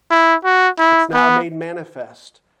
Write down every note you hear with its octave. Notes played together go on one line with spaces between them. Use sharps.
E4
F#4
E4
B3